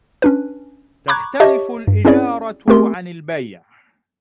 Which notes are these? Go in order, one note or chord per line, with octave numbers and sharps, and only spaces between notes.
C#4 D4 B4
A#5 B5 C#6 D6 F#6 G#6
G4 C#5 D#5 E5 A5 C#6
G2
C4 C#4 E4 G#4 C#5 D5
A3 B3 C4 G4 A#4 C6